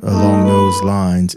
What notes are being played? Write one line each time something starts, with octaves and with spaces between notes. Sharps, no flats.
A3 D#4
B4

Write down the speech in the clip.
along those lines,